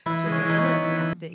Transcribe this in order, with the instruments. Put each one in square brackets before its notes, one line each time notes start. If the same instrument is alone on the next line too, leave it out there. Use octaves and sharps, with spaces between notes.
[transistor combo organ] E3 [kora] E4
[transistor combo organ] G#3
[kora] C#4
[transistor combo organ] E3 [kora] D#4
[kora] C#4
[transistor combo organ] B3
E3